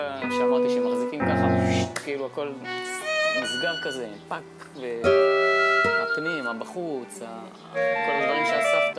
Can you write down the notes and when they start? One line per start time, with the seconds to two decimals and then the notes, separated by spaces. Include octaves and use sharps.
0.22 B3 B4
1.20 F#2 A#2 C4
2.65 F#4
3.04 D#5
3.44 F#6
5.04 G4 C#5 D#5 E5 F6
5.84 A#4
7.75 A#3 C#5
7.95 A5
8.20 D#5
8.32 E4
8.49 E5
8.64 D5